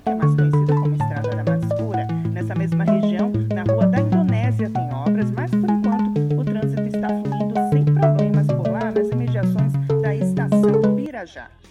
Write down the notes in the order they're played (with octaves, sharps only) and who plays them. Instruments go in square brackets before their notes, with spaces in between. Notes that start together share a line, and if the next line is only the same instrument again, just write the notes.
[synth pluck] A3 F#5
D3 C#6
D3 F#6
D3 B5
D3 A5
B5
D3
A2 A5
A2
B4
A2
E3 C#5
A2
D5
A2
A2 F#5
E3
A2
A2
E3
E3
G#3 E5
G#3
G#3
A2
G#3
A2 C#5
F#3 D5
A2 C#5
F#3 F#5
A2
A2
A3
B2 F#5
B2
G#3
B2
B2
G#3
G#3 G#5
G#3
A5
G#3
D3
D3
G#3
C#3
G#3
G#3
F#5
G#3 G#5
C#3
G#5
G#3
G#3 F#5
D3
D3
D3 E5
G#3
D3
B2 D5
A3 D5
A3 E5
A3 G#4
B2
B2
F#3
C#3
C#3
C#3 A4
C#3
F#3
C#3
G#3
G#4
C#3
A4
G#3 B4